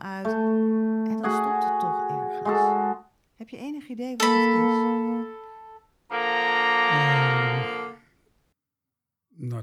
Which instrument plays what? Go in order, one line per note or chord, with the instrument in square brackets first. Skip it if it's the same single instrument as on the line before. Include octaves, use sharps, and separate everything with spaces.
[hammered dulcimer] A3
F#4 G#4 F#5
G#3 F#4 A4
[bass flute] A#3 [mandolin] A4 B5
[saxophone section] D3 F3 A#3 [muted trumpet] A#5